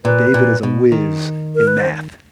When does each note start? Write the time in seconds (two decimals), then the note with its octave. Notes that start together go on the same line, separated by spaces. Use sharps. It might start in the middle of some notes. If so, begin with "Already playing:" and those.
0.04 A#2 B4
0.34 A#2
0.63 B2
0.92 D#3
1.55 A#4
1.67 B4
1.81 C5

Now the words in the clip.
David is a whiz in math,